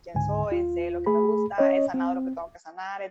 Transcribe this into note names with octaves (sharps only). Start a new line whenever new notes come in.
C#2 G#2 D3 G#5
D#2 F4
A3 G#4 B5
C#4 C#5 D#5
C4